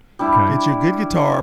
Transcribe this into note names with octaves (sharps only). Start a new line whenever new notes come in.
G3 D4 E4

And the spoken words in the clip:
Okay. Get you a good guitar.